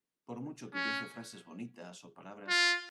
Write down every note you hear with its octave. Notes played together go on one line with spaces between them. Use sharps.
C#4
F4